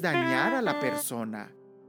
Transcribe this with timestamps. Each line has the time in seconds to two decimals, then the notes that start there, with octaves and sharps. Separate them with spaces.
0.14 F4
0.22 E4
0.66 D4